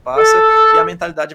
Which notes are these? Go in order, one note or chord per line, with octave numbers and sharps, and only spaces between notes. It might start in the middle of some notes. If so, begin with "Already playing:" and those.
A4